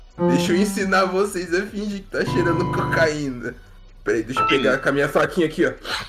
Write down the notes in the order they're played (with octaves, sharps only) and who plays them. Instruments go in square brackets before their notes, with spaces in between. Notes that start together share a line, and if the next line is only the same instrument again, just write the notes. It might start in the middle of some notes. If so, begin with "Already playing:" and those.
[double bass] F3
G3
[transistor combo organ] D2 B2 D3 F3 B5 C6
[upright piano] E6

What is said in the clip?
Deixa eu ensinar vocês a fingir que tá cheirando cocaína. Peraí, deixa eu pegar com a minha faquinha aqui, ó.